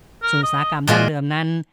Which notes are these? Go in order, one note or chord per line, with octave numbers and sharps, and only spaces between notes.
A#4
D#5
A#2 G#3 F4 F#4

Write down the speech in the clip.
ส่วนอุตสาหกรรมดั้งเดิมนั้น